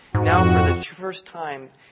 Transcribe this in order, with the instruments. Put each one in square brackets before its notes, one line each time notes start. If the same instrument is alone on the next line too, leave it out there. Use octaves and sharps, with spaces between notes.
[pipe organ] F2 F#4 [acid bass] G#2